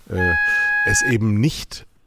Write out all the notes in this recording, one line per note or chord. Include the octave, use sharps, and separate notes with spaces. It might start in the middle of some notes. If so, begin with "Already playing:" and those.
G#5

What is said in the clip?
Äh, es eben nicht,